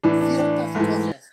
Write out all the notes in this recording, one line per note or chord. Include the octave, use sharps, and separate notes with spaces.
A2 E3 D4
D4
D4
G#2 E3 A3